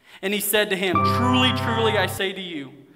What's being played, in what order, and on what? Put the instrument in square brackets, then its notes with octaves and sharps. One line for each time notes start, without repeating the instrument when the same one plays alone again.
[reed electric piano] G2 D6 [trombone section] C3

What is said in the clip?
And he said to him, Truly, truly, I say to you,